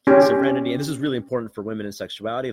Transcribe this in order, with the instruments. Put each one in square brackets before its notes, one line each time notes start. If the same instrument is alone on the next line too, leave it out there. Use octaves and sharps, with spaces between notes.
[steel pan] C#4 G4